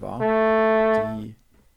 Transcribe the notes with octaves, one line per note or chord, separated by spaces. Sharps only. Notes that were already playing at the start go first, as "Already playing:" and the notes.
A3